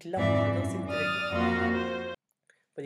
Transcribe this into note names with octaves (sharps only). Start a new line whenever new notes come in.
F2 G#2 E3 C4 D5 E5
F#2
D5 D#6 F6 A6
F2 A#3 F#4 F5 C6
C5